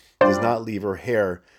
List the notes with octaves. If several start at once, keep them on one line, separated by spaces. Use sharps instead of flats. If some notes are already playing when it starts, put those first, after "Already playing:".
G3 D4 F4 C5 D5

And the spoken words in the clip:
does not leave her hair